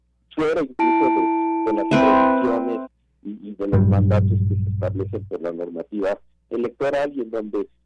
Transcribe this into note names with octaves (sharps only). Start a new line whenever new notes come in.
E4 A5 D7
C4 B4 E5
A#1 G2 F#3 G3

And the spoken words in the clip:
fuera incluso de, de las previsiones y, de los mandatos que se establecen por la normativa electoral y en donde